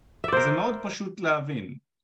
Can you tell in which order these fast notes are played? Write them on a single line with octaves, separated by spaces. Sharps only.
E5 D5 C5 A#4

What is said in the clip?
וזה מאוד פשוט להבין.